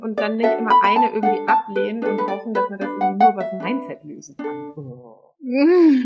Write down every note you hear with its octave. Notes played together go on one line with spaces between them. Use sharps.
D5
D4 F#4 A4 E5
B5
B5
A5
D4 A4 F#5
A5
B4
D4 A4 B4
B4
D5
B4
D4 B4 D5
F#5
F#5
E5
D4 B4
D4 A4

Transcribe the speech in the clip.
und dann nicht immer eine irgendwie ablehnen und hoffen, dass man das irgendwie nur was Mindset lösen kann. Oh.